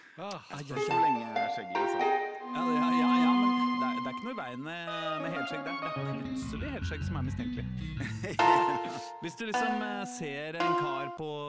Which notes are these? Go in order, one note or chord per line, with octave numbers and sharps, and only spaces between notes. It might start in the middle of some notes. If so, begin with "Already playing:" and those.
G#4
A5
D5
F5
F4 G4 G5 A#5
G#4 D#5 G5
B3 C6
D#5
D#5
C#4
F5
C#4
C#6
D#5
C#3
C4
A1
D#2
E2
F#1
F1
B3
B1
D#3
A2
F4 A4 A#4
B3
F4